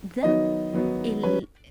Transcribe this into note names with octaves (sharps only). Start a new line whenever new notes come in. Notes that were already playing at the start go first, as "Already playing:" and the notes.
D#3 F#3 B3 D#4 D#5
D#3 F#3 B3 D#4
F#3 C#4 B4